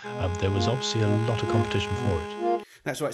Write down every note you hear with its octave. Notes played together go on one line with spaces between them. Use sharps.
B2 G#3
A#3 F4
B2
A#3 F4
B2
A#3 F4